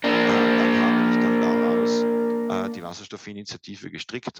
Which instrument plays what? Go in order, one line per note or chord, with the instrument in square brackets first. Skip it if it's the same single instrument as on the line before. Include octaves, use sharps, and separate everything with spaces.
[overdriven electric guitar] A#3 D4